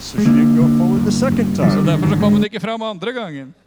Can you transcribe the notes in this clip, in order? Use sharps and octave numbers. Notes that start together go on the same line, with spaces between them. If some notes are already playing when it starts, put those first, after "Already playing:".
G#3
D3 A#3
D3
G2
G2
F3
D3 G3
D#3
G#1 D#3
G#3